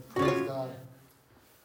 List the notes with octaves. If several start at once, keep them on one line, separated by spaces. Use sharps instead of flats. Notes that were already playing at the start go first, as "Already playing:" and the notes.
C#4 F4 F#4 C#5 D5